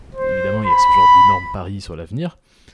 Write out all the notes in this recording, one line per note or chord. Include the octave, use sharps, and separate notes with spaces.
C5
B5